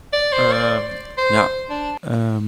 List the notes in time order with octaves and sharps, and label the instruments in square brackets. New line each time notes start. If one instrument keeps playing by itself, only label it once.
[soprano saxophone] D5
C5
D5
C5
D4